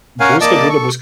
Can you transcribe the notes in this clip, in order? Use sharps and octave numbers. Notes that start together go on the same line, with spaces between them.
C#4 A#4 C#5 F5 F#5 G#5
A#3 D5 D#5 A5 D6
A4 C#6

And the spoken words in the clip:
busca ajuda, busca